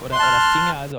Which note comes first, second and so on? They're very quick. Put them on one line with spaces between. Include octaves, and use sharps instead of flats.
C6 F#6 A5 F6